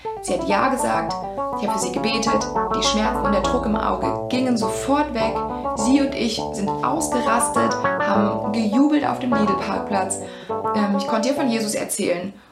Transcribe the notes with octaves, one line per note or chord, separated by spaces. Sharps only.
A4
G4
F#4
E4
B2 D4
C#4
A3 D4
E3 E4
B2 F#3 F#4
G3 G4
C#4 C#5
B3 B4
A3 C#4 A4
B3 B4
C#3 C#4 C#5
C#4 C#5
D2 C#4 C#5
B3 B4
F#3 A3 A4
A3 A4
C#4 C#5
B3 B4
D3
C#4 C#5
E2 C#4 C#5
A3
A2
G3
A2 A3 A4
C#4
D2 G3 G4
A3 A4
D3 B3 B4
C#4 C#5
D2 C#4 C#5
A3
D2
D3
D2
D4 D5
G3 C#4 C#5
D4 D5
A2 C#4 C#5
B3 B4
F#3 C#4 C#5
D4 D5
A2
B3
C#4
B2
E2 C#4 C#5
C#4 C#5
A3
B3 B4
G2
F#3
G2 A3 A4
A3 A4
C#4 C#5
C#4 C#5
A3 D4 D5
C#3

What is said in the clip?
Sie hat Ja gesagt, ich habe für sie gebetet, die Schmerzen und der Druck im Auge gingen sofort weg. Sie und ich sind ausgerastet, haben gejubelt auf dem Lidl-Parkplatz. Ähm, ich konnte ihr von Jesus erzählen